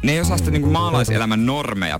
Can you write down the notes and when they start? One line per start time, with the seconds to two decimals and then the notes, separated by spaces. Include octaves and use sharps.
0.23 E2
0.32 F#2
0.41 E2
0.65 F#2
0.79 G#2
0.93 B2
1.08 A2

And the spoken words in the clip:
Ne ei osaa sitä niin kuin maalaiselämän normeja.